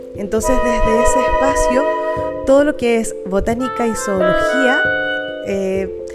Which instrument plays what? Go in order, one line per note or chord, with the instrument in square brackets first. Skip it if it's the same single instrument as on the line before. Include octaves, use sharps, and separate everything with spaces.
[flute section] B4 D#5 B5
[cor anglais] A4
C5
[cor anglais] E4 [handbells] D#5
[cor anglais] F#5